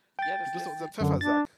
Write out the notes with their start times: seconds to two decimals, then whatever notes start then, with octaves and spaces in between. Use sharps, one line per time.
0.19 G5 A6
1.01 F#2 D3
1.21 D4 A6